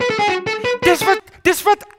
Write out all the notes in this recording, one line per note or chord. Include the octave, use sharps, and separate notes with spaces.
B4
A4
G#4
F#4
A4
B4
B4
A4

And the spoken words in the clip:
Dis wat dis wat